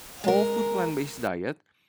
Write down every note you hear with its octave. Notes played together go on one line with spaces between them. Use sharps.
G#3 A#4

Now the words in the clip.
whole food plant-based diet